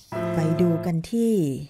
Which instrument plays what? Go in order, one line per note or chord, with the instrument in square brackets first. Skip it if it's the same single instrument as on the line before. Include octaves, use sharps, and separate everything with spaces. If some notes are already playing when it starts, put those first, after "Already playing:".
[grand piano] A2 F3 E5